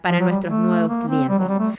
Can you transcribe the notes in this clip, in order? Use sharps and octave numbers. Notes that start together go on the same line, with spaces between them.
F3
F#3
G3
A3
A#3
C4
G3
F#3
G3
A3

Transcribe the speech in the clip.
Para nuestros nuevos clientes.